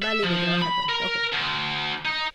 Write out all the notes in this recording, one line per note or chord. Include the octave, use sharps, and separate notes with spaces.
E5
F3
B5
A#4
D2
D#4